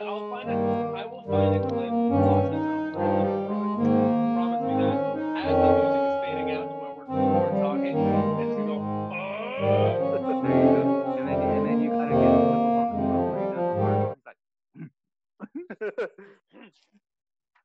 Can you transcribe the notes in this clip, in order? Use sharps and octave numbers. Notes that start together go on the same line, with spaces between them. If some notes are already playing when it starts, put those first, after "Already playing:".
Already playing: G#3
G2 D#3 A#3
G2 D#3 G3
C4
A#3
A#3
G2 D#3 C#4
D#4
G2 D#3 F3
G3
G#3
G#2 D#3 A#3
G#2 D#3 C4
C#4
D#4
F2 D#3 C#4
F2 D#3
G2 D#3 C4
F3
G3
C#4
G2 D#3 A#3
G#3
A#3
G#3
G#2 D#3
G#2 D#3 G3
F3
C#4
C4
F2 C3 D#3 C#4
C#4
C#4
C4
F2 C3 D#3 G3
G#3
A#3
A#3
F2 C3 D#3 A#3
F2 C3 D#3 G#3
F3
G3
F3
G#2 D#3 G3